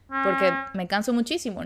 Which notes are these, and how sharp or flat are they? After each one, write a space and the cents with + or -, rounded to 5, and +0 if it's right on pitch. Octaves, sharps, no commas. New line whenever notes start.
C#4 -45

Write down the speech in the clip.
porque me canso muchísimo.